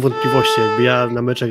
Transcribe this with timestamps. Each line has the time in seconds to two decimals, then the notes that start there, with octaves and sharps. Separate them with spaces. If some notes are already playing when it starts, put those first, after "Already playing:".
0.13 A4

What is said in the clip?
wątpliwości, jakby ja na meczach